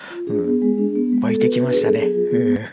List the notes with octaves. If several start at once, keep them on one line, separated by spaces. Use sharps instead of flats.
F4
D4 G#4
B3
G#3
D4
B3
G#3
B3 A4
F#4 B4
D4 B4
G#4
B3 A4
F#3 G#4
F4
B3